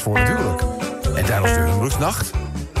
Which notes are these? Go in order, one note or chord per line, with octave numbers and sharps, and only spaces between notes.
B3
A#3